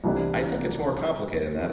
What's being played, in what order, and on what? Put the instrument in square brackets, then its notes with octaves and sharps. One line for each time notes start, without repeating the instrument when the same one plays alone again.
[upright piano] C2 C3 E3 B3 D4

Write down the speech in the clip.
I think it's more complicated than that.